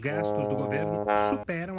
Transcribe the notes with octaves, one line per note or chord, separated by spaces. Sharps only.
G#2
G#2